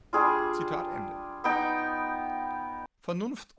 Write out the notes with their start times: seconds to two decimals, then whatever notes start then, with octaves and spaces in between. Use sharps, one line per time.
0.13 G3 D4 F4 G#4
1.44 B3 D#4 G5